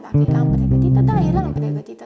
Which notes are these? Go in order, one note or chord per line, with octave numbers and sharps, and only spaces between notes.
D3
C3 D#3
C2
C3
C2
D3 F3
D2
D3